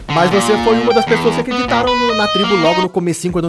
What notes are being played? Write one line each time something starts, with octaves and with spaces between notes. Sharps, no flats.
D3
A#2
G5
E2
B3
A#2
B4
D#5
A#3
D#4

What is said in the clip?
Mas você foi uma das pessoas que acreditaram no, na tribo logo no comecinho quando